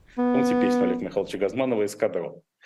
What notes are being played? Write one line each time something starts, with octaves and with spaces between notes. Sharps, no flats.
B3